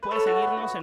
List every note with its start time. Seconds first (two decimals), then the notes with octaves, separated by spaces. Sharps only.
0.03 B4
0.11 A3 A4 C#5
0.27 F#4
0.42 B3
0.57 F#4